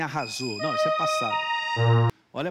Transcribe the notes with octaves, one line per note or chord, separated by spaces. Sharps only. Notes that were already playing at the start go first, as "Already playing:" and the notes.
D#7
D#5
D#6
A#5
A#2